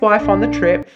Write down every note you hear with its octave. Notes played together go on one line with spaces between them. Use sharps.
A#1 D4